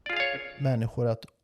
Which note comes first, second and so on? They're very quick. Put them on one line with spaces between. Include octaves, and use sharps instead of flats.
D5 F4 G#4 F5 C#5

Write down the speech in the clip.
människor att